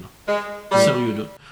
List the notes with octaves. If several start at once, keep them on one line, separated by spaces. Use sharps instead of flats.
G#3
G3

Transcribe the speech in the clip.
là. Sérieux doutes.